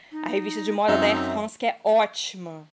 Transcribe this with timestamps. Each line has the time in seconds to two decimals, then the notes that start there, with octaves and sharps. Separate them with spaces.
0.12 D#4
0.88 F#2 F#3 C4 D#4 E5